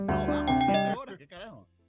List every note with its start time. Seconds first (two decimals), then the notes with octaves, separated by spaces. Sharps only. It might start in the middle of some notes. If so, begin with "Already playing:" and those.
Already playing: G3
0.08 D2
0.28 D4
0.48 C3 G5
0.61 G5
0.68 G3
0.74 D#5